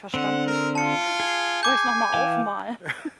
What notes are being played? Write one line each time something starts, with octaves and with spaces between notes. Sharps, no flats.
D3 C4 F#5
A#4
F4 A5 C#7
G#4
G#5 D6 G6
E3 F5 G5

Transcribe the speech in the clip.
verstanden? Soll ich es nochmal aufmalen?